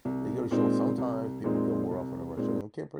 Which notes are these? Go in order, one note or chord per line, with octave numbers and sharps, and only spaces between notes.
C2
A#2 G#3 C4 D#4
C2
A#2 G#3 C4 D#4
C2
A#2 G#3 C4 D#4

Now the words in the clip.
they go to shul sometimes. People go more often on Rosh Hashanah Kippur.